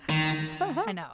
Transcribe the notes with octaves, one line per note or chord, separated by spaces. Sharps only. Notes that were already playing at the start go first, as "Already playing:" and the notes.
D#3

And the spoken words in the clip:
I know.